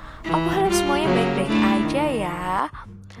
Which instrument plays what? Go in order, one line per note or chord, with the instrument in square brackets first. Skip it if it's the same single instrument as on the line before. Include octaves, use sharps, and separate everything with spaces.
[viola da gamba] E3
G3 F4
C#3 F#3 A#3
A3 D4 E4
D#3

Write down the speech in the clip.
Aku harap semuanya baik-baik aja ya.